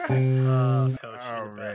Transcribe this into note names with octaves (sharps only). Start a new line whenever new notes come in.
C3